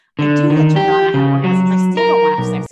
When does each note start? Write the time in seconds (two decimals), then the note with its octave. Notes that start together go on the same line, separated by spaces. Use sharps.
0.19 D3
0.50 D#3
0.76 G4
1.14 C#3
1.44 F#3
1.97 A#4
2.38 B1